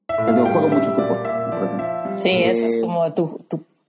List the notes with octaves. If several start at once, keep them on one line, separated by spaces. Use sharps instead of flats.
E5
A2
F5
G3 G5
G3 E5
A#2 D5
A#2 E5
F3 D5
F3 E5
G3
A2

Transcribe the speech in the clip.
Yo juego mucho fútbol, por ejemplo. Sí, eso es eh, como tu, tu,